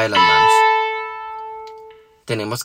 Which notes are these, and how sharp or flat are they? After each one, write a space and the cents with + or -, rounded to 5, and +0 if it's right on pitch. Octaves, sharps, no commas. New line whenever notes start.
A4 +0 B5 +0